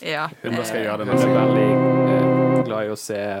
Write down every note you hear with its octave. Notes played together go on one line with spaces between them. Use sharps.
C3 E3 C4 D#4 F#4 C5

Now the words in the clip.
Ja. Hun, skal gjøre det Hun er veldig eh, glad i å se